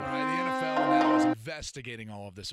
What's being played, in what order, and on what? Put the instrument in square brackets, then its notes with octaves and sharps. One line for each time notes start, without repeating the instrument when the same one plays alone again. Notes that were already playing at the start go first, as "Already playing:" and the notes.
Already playing: [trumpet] C4 [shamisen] D#4
[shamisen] D#4 F4
D#4 F4